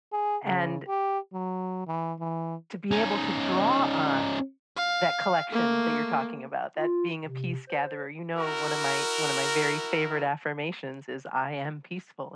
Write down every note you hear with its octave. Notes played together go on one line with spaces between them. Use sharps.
G#4
C#3
G4
F#3
E3
E3
C#4 D#4
F5
A3 A#3
F4
C3
C5
E4 F#4 A#4